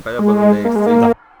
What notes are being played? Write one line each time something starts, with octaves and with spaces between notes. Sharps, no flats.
G#3
A#3
G#3
A#3